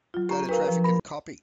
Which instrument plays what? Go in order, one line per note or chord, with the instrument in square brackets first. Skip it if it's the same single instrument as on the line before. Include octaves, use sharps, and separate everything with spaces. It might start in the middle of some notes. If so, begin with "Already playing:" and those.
[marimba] F#3 F4
[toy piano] G4 A#5
[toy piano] D4 G#4 A#4 [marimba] B4 F5
[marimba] F3
[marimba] A#4 [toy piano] B5